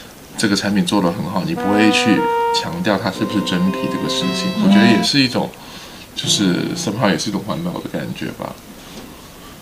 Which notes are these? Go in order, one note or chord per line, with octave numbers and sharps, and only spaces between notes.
B3
A#4
B1 C5 A#5
C3 D#7
F#3 E5
E4 F5
D3 F3